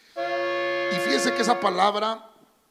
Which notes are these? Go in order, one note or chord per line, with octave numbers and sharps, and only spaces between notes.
F4 C#5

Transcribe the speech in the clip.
Y fíjese que esa palabra